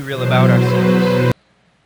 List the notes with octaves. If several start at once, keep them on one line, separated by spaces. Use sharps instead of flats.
E2 B2 F#3 C5
B4